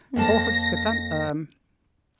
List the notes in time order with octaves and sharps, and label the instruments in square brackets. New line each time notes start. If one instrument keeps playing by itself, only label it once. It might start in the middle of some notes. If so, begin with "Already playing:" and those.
[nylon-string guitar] F2 A#3 A5 [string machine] A#6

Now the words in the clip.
Hı. O hakikaten... E,